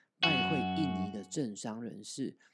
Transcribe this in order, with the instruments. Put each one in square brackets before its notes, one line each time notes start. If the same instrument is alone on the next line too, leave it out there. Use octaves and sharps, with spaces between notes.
[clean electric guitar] F#2 F#4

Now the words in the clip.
拜会印尼的政商人士，